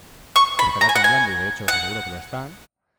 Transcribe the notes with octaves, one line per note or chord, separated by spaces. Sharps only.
C#6
B5
A#5
G#5
F#5
G#5
F#5